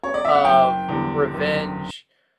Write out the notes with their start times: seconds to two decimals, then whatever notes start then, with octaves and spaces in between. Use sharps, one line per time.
0.03 C#5
0.14 D5
0.25 E5
0.35 F#5
0.44 F#1 G5
0.89 E2 D3 G3
1.34 F#1